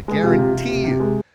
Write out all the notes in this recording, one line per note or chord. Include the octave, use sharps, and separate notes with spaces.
G#3 G#4
C3 F4
C3
C3
C3
C3
G#3